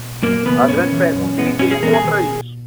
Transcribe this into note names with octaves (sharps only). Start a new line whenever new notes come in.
F#2 A#3 A#4
C#3 E3 B3 B4
F#2 C#4 C#5
C#3 E3
F#2
E3 G#3 B3
F#2 C#4 C#5
G#4
E3 G#3 B3 A#4
G#4 G#5
D#3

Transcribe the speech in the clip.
a grande pergunta, e quem é contra isso?